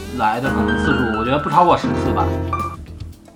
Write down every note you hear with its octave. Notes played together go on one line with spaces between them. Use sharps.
D#2 D#3 G#3 F#6
G6
F#6
F6
E6
F2 C3 D#3
D6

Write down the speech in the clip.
来的可能次数，我觉得不超过十次吧。